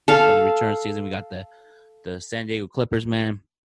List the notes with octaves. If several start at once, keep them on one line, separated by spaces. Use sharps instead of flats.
A4 F5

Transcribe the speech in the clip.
of the return season? We got the the San Diego Clippers, man,